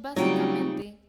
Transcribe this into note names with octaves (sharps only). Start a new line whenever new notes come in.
C#3 F#3 G3 A3 C4 D#4 F4 G5